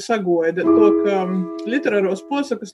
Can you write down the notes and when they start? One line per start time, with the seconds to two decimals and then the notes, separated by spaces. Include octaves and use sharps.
0.63 E4 G#4 D6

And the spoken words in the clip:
sagoja. To, ka literāros posakas